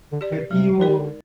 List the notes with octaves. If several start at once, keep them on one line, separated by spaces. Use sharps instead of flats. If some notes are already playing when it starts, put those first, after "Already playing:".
D3
G4 D5
D#3
C3 G#3
F3 D#4 A#4 D5
D#3
D3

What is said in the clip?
objetivo.